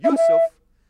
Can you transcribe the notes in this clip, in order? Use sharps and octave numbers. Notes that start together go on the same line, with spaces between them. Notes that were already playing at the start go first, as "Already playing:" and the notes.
E5
C#4
E5